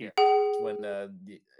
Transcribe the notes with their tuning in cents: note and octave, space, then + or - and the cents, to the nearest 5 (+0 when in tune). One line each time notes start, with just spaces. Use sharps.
G#4 +0 F#5 +45